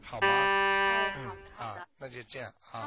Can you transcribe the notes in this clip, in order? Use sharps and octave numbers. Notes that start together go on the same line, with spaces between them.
G3